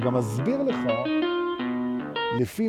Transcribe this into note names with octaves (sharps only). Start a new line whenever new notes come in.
C#2
E2
B2
C#5
D#4
F4
B2
D2
A#4